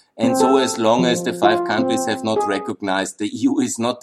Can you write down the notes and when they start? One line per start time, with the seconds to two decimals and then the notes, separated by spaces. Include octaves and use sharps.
0.23 C4
0.40 A4
0.99 F3
1.43 F4
1.78 C4
2.36 G#4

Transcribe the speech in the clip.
And so as long as the five countries have not recognized, the EU is not